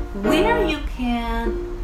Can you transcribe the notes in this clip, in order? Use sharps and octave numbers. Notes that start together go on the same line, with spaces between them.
D#3 G#3 D#4 F#4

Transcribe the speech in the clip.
where you can